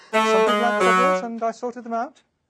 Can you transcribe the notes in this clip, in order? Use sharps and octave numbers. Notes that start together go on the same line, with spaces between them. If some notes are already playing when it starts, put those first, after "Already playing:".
A3
G#3
F#3